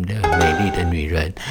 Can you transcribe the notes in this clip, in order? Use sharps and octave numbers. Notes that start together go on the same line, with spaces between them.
G#4
F#5
G4